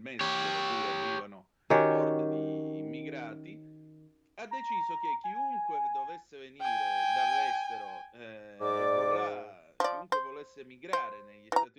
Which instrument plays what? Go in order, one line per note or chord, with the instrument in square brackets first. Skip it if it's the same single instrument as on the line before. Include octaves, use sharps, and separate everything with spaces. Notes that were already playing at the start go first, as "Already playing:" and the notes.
[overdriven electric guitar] G4 C#5
[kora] D#3 C#4 F#4 G4
[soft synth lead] A#5
G#5
[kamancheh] G5 G#5
[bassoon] G#2 [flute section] D5 D6
[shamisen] F3 D5
C5
C5
E3 A#5